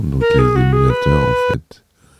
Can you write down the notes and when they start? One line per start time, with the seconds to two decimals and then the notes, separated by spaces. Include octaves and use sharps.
0.20 A#4
0.38 G#4
0.55 F#4
0.72 G#4
0.89 B4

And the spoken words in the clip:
Donc les émulateurs, en fait,